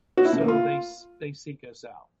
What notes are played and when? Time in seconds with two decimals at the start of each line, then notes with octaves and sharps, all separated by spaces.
0.17 F#4
0.25 E4
0.33 A3
0.41 A#3
0.48 F4